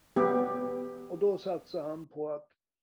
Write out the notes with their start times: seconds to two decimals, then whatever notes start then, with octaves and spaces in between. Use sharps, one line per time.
0.16 B3 G4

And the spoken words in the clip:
Och då satsar han på att